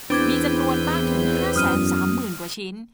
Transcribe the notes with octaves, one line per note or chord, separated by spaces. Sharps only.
E2 C4 D4 B4 D6 G6 G#6
F#2 D#6 F6 D#7